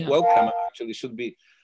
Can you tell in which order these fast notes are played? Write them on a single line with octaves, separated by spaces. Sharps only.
F5 A#4 A5 G5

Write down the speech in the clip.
yeah. welcome, actually, should be